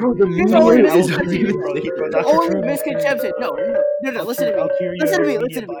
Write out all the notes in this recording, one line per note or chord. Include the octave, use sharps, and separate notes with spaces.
F4
F#4
F4
F#4
F#4
G4
F#4
F4
F#4
F#4
G4
A#4
C5
A#4
A#4
C5
D5
D#5
D#5
D5
C5
B4
C#5
C#5
D5
D5
C#5
C#5
D5
G#4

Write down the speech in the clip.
Bro, the media only is misconception not you even have. saying Bro. The only misconception. No, no, no, no. Listen to me. I'll clear you Listen to me. Listen to me.